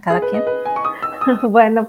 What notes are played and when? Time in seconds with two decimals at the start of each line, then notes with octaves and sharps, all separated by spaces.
0.10 G#4
0.22 B4
0.34 D#5
0.47 B4
0.65 G#5
0.76 C#6
0.85 D#6
1.03 E6
1.21 D#6